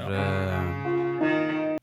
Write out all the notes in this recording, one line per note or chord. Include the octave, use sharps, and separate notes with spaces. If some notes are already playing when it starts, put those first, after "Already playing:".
C#3
C#3
F4
D#3 D#4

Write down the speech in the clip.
Ja. Eh,